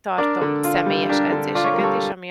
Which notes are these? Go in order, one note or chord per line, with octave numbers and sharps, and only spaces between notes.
D4 A#4 D5
D3
F4
G3
D4 G4 A#4
D3
F4 D5
C#5
G3 A#4
A4 C#5